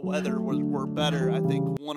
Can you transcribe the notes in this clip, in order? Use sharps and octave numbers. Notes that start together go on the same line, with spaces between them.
F#3
A3
D3
D4
E3
G3
C#3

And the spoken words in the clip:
weather was were better, I think one